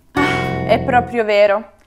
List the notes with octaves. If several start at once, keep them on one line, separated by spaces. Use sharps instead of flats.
F1 C2 F#2 C4 F#4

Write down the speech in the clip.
Ah, è proprio vero.